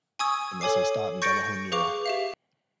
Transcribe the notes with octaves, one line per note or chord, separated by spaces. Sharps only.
G#5 C#6 D#6 E6 G#6
A4 C#5 G#5 D6 C7
C#6 G6 A6 A#6 C#7 D7
G#4 B4 F5 C#6 D6 F7
G4 E5 F5